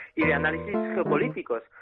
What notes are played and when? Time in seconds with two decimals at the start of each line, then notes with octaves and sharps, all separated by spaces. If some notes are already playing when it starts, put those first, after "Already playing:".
0.21 E2 F4 A#4 B4 D5 C6
0.74 A3 F4 E5
1.05 D#3 G#3 D4 E4 F#4
1.21 D#3 C5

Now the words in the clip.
y de análisis geopolíticos.